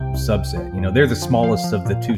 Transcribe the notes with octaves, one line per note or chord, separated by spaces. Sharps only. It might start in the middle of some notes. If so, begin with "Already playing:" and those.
Already playing: C2 C3 G5
C2
C2
F3
F2
D3
F3
F3 F5
F3
A#2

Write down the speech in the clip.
subset. You know, they're the smallest of the two